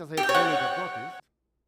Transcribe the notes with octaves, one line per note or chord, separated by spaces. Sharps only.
G4
G5
C#5
F#5